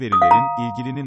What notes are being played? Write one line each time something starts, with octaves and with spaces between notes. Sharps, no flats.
D#6
F5
A#5